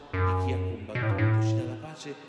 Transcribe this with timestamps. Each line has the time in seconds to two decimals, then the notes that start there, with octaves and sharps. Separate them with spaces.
0.13 F#2
0.95 B2
1.02 A2
1.11 G2
1.18 A2